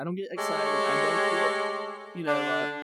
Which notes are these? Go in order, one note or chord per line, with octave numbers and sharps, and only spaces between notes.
G#3 A3 G4 A4 C#5
D3 D4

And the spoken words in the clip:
I don't get excited. I don't get, you know, uh,